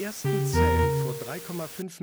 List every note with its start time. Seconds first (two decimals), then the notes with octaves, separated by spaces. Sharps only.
0.25 C#3 G4
0.53 E2 A#4
0.83 C#3